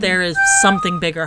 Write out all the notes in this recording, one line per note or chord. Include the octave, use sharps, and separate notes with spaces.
G5 G6
D#6